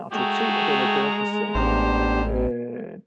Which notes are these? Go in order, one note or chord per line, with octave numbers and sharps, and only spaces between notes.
G#3 A3 F#4 G#4 G5 A#5
A1 B3 D4 G4 C5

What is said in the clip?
autoritet og dermed bedre placeringer. Øh,